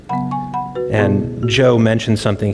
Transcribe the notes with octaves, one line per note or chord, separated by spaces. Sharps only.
C#3 F#3 B3 F#5 B5
G#5 C#6
F#5 B5
F#4 B4
B2 B3 E4 G#4
F#4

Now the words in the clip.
And Joe mentioned something.